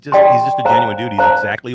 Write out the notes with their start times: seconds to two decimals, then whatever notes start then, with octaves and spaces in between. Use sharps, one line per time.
0.12 G4 D5 G5 C6
0.65 C5 F5 A#5
1.19 C5 F5 A#5